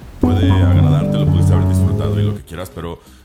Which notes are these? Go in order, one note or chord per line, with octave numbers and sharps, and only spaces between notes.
F#2 B3
C#4
F#2
C4
D3
B3
D3 G3
F#2
D3
F#2
G#2
G#2